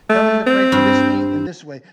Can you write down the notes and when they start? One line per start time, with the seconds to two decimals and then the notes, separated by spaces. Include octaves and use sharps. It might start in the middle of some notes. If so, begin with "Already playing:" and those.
0.09 A3
0.47 C4
0.72 G2